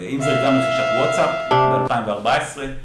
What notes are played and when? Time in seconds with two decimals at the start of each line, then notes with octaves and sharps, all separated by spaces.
0.20 E5 F5
1.51 C3 D4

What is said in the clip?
אם זה גם רכישת וואטסאפ ב-2014,